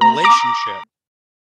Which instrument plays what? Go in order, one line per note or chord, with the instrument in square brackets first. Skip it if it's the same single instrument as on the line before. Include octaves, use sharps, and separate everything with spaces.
[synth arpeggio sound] A#5
A#5 D6